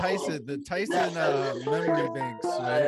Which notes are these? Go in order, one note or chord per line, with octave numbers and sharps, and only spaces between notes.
A4
E4
A#5
F4